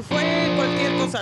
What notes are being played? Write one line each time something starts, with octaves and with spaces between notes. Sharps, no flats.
F3 D4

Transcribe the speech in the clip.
fue cualquier cosa,